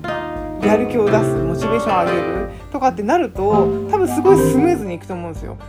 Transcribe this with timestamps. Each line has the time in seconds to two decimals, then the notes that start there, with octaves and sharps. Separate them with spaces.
0.04 D#4 F4
0.62 G#2 B3
1.07 A2 C3 G4
1.61 C#4 D4
1.87 D3 C4 A4 B4
2.06 F4 G4 D5 D#5
3.50 E3 A3 A#3 G4 E5
4.06 B3 D#5 F#5 G#5
4.25 D#3 C4 G4 B5
4.38 E3 D4 A#4 C5
4.58 F#5